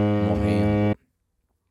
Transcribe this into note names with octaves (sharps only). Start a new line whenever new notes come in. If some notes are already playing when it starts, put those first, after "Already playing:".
Already playing: G#2
G#2